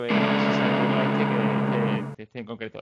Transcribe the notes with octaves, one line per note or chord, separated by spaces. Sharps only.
C#3 G#3 A3 C#4 D4